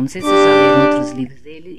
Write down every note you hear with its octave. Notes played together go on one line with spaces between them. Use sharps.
D4 G4 D6